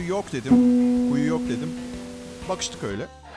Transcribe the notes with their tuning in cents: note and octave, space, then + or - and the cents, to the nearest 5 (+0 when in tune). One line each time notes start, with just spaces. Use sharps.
B3 -5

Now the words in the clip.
Yok dedim. Kuyu yok dedim. Bakıştık öyle.